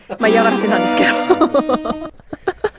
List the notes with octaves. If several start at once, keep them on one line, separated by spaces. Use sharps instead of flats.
G3 A#3 C4 E4 G4 G#4
B3 D#4 B4 D5 F5
D#4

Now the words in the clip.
まあ嫌がらせなんですけど。紫玉